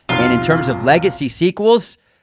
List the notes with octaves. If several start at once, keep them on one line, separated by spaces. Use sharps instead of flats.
B1 F2 C3 F4 F5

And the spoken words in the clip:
And in terms of legacy sequels,